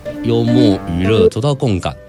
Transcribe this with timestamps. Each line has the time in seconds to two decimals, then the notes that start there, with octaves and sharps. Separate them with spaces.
0.06 D4
0.47 D4
0.71 G2
1.04 A3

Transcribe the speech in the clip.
幽默娱乐，走到共感。